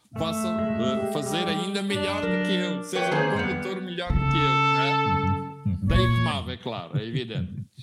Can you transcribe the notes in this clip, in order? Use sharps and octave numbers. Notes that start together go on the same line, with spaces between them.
A3 E5
G#3
G4
G3 G5
D4
F#3 A#4
E2 B4 C#5 G5
D#3 A#3 C4 G#4 C5
G3 B3
C#3 A4
A#2 C#5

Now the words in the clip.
possa uh, fazer ainda melhor do que eu, seja um condutor melhor do que eu, não é? Uhum. Uhum. Daí que move, é claro, é evidente.